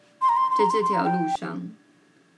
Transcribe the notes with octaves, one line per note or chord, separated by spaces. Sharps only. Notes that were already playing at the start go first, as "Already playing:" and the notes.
C6
A#5
C6
C6
A#5
C6
C6
A#5
G5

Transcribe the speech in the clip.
在这条路上，